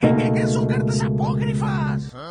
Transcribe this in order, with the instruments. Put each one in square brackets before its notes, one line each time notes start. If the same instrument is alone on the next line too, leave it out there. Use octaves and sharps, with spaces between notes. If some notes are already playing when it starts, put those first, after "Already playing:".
[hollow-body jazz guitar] C#2 B2 A3 A#3 D#4